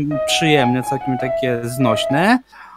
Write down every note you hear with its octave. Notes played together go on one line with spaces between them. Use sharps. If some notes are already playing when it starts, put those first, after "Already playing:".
D#5
F#5
F#5
G#5
G#5
F#5
E5
D#5
E5
G#5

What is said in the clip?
przyjemne, całkiem takie znośne,